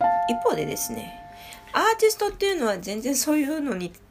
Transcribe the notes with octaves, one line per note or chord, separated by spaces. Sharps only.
F5 A5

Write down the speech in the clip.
一方でですねアーティストっていうのは全然そういうのに